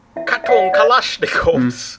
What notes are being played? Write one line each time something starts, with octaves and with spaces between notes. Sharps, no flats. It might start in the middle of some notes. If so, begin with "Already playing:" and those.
E4 E5
E5
C#5 F#5
D5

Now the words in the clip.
Kartong Kalashnikovs.